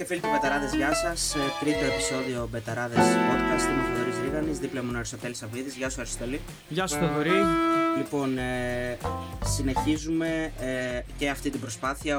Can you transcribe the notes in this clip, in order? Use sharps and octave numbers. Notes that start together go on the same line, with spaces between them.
A3
G#3
D#4
E5
E4 D5 G#5 D6
C#4 A#4 E5 C7
F3 A3 B3 E4 F#4 C#5 F#5 A5
D3
E4
F2 D#3 E3 C4
G1 E4 D5
G#1 A2 C4 D4 A5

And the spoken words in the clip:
και φίλοι του Μπεταράδες, γεια σας. Τρίτο επεισόδιο Μπεταράδες Podcast. Είμαι ο Θοδωρής Ρίγανης, δίπλα μου είναι ο Αριστοτέλης Αβίδη. Γεια σου, Αριστολή. Γεια σου, Θοδωρή. Λοιπόν, ε, συνεχίζουμε ε, και αυτή την προσπάθεια.